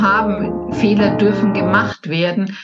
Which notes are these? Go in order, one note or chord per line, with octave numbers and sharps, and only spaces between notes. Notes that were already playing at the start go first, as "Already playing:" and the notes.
Already playing: D2
G#3
F3
B1
B1
G3
G#2